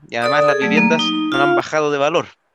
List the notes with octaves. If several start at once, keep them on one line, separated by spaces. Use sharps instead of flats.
A4 D5 D#6
G#4
F#3 A3
A#3
D#4
F4 F5